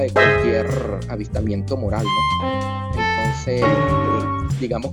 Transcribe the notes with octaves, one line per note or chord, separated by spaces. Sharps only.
G#4 C5 D#5 E5
C6
C4
A4
D#2 D3 C#4 C#6 A#6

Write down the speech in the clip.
de cualquier avistamiento moral, ¿no? Entonces, eh, digamos